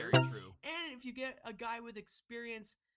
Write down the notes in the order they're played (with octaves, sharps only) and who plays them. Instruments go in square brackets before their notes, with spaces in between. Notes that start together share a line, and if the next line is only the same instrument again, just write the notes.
[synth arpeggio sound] C3 E4 A#5 F6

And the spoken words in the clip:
Very true. And if you get a guy with experience